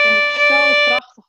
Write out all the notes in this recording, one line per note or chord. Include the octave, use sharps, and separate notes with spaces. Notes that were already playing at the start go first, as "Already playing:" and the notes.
Already playing: D5
D5